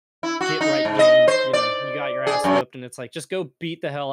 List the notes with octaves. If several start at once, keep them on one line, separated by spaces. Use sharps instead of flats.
E4
F#4
D#4
G#2
D#5
C5
D5
G#4
F#2